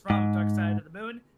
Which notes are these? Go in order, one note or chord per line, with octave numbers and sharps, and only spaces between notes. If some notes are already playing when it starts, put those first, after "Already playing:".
G#2